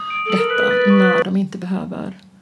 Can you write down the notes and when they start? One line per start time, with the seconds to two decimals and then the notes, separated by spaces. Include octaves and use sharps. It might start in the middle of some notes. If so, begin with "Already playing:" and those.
Already playing: D#6
0.10 D7
0.26 A4 F#7
0.38 A#4
0.50 B4 F#6
0.71 A6
0.90 C#6